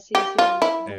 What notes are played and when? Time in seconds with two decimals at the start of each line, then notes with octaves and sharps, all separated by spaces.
0.15 G4
0.38 F4
0.62 E4